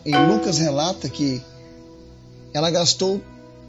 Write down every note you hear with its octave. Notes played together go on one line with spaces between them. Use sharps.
E4 B4 F#5